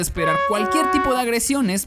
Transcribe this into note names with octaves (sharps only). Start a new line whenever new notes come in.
C#5
F#4